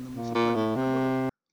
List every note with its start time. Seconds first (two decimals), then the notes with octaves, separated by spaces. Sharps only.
0.14 A#2
0.35 A#2
0.55 A2
0.76 C3